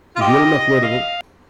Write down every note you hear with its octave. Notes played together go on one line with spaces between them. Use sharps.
F4
G4 D#5
F5